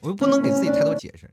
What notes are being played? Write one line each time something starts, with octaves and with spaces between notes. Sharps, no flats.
A2 E3 C#4 C#5
C#4 C#5
D4 D5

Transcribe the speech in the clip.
我又不能给自己太多解释。